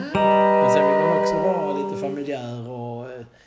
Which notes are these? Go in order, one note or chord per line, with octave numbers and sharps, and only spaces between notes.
G3 B4 D#5 A#5